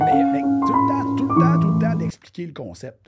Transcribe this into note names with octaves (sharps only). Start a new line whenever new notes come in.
F#5
C#4 F5
C#4
C6
C#4 B5
C#4
D6
E3 C#6
A3